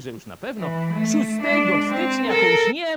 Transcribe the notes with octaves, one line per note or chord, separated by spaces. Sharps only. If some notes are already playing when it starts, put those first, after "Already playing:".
E3
A3
G#3 D4
C4
A4 A#4